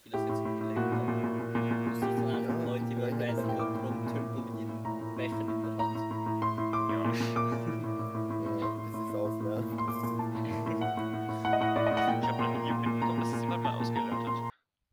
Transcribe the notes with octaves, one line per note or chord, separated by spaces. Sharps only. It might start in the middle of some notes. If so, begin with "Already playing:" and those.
A2 G4
A2
A2
A2
A#2 F#4
A#2
A#2
A#2
A#2
A#2
A#2
A#2
A#2 G4
A#2
A#2
A#2
A#2
A#2
A#2
A#2
A2 A#4
C5
A2
G5
A2 D6
A2
A#2
A#2
A#2
A#2
A2
A2
A2 A#5
A2
A2
A2
A2
A2
A2 A#5
A2
A2
A2
A2 C6
A2
A2 D6
A2
A#2
A#2
A#2 D6
A#2
A2
A2
A2
A2
A2
A2
A2 C6
A2
A2
A2
A2
A2
A#2
A#2
C6
A#2 D6
A#2 C6
A2 A5
A2
A2
A2
A2 F#5
A2
A2
A2
A2 F#5
D#5
A2 F#5
A2 D5
A2 D#5
F#5
A#2 G5
A#2 A#5
A#2 C6
A#2
A#2
A#2
A#2 A#5
A#2
A#2
A#2
A#2 A5
A#2
A#2 A#5
A#2 C6
A#2 C6